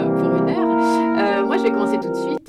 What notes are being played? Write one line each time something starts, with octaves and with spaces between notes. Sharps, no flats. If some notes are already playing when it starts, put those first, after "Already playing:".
Already playing: C3 E3 G3 A#3
A#3 E4 A#4
A#3 C#4 G4 A#4
E3 G3 C4 F4 A#4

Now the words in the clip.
pour une heure. moi, je vais commencer tout de suite.